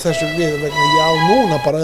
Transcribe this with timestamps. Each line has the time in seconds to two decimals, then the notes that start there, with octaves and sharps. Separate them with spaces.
0.10 E5
0.72 B5
1.16 G#5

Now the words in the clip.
þessu við vegna já núna bara